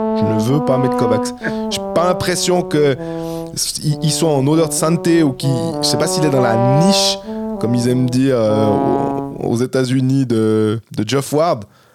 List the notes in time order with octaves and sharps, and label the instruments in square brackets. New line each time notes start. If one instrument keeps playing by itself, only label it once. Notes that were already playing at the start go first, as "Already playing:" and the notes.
Already playing: [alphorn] A3
B3
A3
G3
F#3
E3
D3
D3
F#3
E3
D3
F#3
G3
A3
G3
E3
C#3